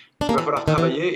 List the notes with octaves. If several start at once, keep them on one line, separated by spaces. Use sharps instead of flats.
D4
A#3
E3
D3
D#3
E3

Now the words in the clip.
qu'il va falloir travailler.